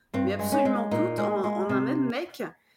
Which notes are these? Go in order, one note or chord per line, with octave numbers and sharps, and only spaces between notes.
G2 C4
G#3
C#4
G#3
A#2 D#4
G#3
G#3
C3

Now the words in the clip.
mais absolument toutes, en, en un même mec.